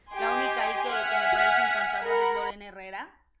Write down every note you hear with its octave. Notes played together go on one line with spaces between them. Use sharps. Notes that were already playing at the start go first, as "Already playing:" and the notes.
G4 D#5 G#5 C6
E5 F#5 G#5 F6 B6
A#4 F#5 B5